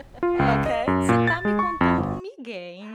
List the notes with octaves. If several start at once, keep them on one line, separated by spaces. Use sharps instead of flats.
F4
C#2
D#5
F#2
A#2
A6
G#3
C#6
F2
G1